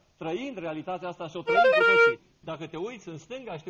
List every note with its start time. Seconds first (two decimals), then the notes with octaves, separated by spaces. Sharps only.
1.48 A#4
1.56 F5
1.64 C5
1.72 D#5
1.80 A#4